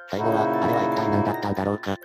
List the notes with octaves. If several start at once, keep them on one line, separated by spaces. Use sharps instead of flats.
A#2 C#3 D#4 E4 F#4